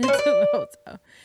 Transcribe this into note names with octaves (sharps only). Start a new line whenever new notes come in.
C5
C#4
B4
D5